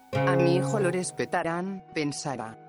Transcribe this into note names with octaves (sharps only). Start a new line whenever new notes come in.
C#3 C4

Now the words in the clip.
A mi hijo lo respetarán, pensaba.